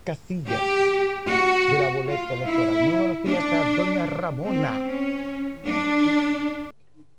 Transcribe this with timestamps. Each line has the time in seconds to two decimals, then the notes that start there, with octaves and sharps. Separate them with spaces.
0.49 G4
1.27 F#4
2.07 F4
2.47 E4
3.27 D4
4.46 C4
4.86 C#4
5.65 D4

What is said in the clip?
casillas de la boleta electoral. Muy buenos días a doña Ramona. Buenos días, Frank.